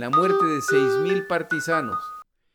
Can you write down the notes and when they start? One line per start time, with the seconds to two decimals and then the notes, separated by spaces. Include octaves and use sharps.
0.13 D#6
0.21 F#4
0.27 G4
0.40 D#6
0.68 G4 F#6
1.10 A6
1.51 F#6
1.72 D#6
1.92 D#6